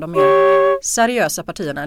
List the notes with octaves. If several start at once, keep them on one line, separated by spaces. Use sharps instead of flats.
G4 C#5 C#6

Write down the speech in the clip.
de mer seriösa partierna.